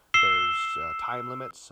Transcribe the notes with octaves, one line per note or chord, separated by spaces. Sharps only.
E6 C7 E7 G7